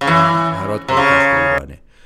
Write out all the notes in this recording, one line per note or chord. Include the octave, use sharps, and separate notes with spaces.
C#3
E3
C3
C#3